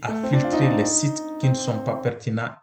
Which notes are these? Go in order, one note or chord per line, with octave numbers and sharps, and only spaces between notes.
A3
C4
D4
F4
D#4
D4
D#4
C4